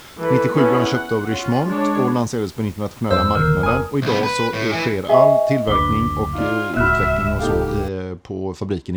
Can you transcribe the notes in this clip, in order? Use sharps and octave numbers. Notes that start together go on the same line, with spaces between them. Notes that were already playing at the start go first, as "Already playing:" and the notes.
E3 A4 B4
B3 C#4 E4 G#4 A4
F#5
C#4 F4
G#3 D4 C#5
F2 C5 E6
D#1 D3 D#3 A#4
F1 G#5 D#6
C2 B3
B4
A2
E3
G#4 D#5 E5 G#5 C#6
F#1 D2 D4 B4 D6 B6 G7
D#4 F4 D5
D1 C#2 F4 F#4 E5 B5 F6 F#6
D#4 G4 A4 F5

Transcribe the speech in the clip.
97 blev de köpta av Richemont och lanserades på den internationella marknaden. Och idag så är, sker all tillverkning och eh, utveckling och så eh, på fabriken